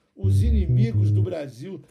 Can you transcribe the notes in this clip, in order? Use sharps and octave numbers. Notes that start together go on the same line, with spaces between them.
G2
C#2
B2
G#2